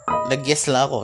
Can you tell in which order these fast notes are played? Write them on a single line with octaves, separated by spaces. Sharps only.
D#6 B5 D#5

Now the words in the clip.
nag-yes lang ako.